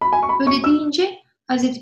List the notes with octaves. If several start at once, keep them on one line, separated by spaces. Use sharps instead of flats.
B5
G#5
C#6
B5
C#6
E6